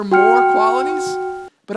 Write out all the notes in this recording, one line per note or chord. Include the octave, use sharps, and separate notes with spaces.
F#4 G5 F6 C#7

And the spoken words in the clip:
are more qualities, but